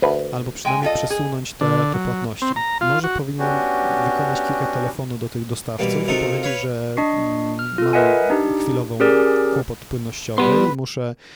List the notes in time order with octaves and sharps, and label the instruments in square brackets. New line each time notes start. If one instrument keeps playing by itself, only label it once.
[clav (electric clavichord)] D2 B4
[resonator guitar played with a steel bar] G#3 G5 G#5
F4 A4 D#5
G#4
[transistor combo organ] D3
F#3
C4
A#5
F4
F#4
[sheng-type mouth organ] B3 C#4 D4 F#4 G4
[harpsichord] B2 E3 G3 A#3
C3 D#4 F4 F#4 A4 A#4
B4 C#5 F5
[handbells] D4 D#5 C#6 C7
F6
F4 A4
A#4 B4 D#5 E5 F#5 G#5
D4 D#4 G4
C#4 G4 G#4 A#4 D5
[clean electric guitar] G3 G4 C6 [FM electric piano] B3 [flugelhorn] B4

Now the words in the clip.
albo przynajmniej przesunąć te, te płatności. Może powinien wykonać kilka telefonów do tych dostawców i powiedzieć, że mm, mam chwilową kłopot płynnościowy i muszę